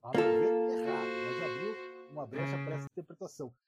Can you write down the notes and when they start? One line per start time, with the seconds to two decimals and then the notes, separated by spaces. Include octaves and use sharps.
0.14 A#3 F4 A4
0.84 F#4 C5
2.33 C#3